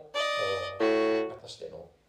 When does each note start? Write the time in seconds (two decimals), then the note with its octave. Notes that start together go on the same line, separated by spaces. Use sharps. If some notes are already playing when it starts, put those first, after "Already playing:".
0.14 D5 D#5
0.80 A2 F#4